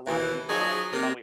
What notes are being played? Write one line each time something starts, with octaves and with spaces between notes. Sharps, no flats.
D#2 B2 E3
F3 F#3 D#4 G#4
C3 A#3